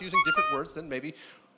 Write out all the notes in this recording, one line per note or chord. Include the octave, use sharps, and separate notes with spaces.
C#6
F6
D#5